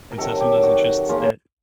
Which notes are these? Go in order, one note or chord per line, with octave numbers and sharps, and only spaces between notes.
A#4
C3 D#3 F#3 A4
G4
F#4
C#3 F#3 A#3 C#4 F4